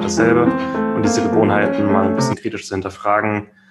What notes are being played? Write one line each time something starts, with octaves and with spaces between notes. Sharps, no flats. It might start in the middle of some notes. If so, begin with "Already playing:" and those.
Already playing: F2 G#3
E3
C4
A3
A#3
F3
C#4
A3
C3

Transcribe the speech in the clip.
dasselbe. Und diese Gewohnheiten mal ein bisschen kritisch zu hinterfragen,